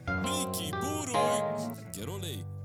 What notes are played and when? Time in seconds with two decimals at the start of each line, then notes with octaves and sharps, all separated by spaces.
0.08 F#2 F5
0.24 C4
0.73 G4
1.14 D#3 G#3 A#3 C#5 F5 C6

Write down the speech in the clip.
Mikiai, Pūrui, Geruliai,